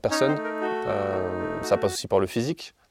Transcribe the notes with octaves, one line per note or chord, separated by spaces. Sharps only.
C#4 D#4 C#5
C4 C5
A3
A#4
F#4 A4
A3
D#4
A3
F#4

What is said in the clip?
personne, euh, ça passe aussi par le physique.